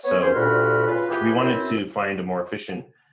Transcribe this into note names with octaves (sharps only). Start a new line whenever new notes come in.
B3 C#5
D#2 G#3 C#4 C5
D2 G2 A#2 F#4 B5 F6
C#3 B3 F4 B4
E3 B3 F4 G4 G#4 B4
F#2 C4 E4